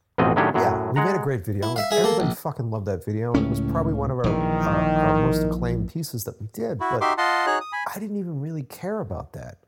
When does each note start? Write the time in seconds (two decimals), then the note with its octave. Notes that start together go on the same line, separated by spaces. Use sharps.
0.18 A1 F2 B2 C4 D#5
0.36 A2 D#3 F#3 C#4 D4 G4
0.54 F#2 A2 F#3
0.96 G#3 F#5 A#5
1.63 E4
1.76 E5 F5
1.91 G#4 E5
2.04 A#3 A4
2.20 A#1
3.34 C#2 A2 C#4
4.24 A#1 D#3 E3
6.80 E4 F#4
7.01 D#4 F#4 G4 E5 C6 D6
7.18 F4 D#5 F#5 A5 C6
7.46 D#4 F#4 G#4 C#5 F#6
7.60 D#6
7.72 G#5 B5